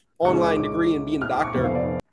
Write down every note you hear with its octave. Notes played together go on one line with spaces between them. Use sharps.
C#2 C#3 G#3 C#4 C#6
D6
D6
F6
D6
C#6
F1 F2 F3 B3
F5
D5